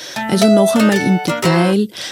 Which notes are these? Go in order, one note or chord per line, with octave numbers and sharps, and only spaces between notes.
A3
E5
D4 D#4
A4 F#5
A#3 D4
F#3 E4 C5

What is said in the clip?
Also noch einmal im Detail,